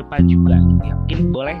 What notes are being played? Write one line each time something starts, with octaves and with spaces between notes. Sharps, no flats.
F2
F1
F1
F3